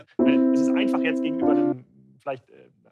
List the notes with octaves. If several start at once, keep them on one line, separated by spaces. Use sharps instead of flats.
C4 E4
D4 F4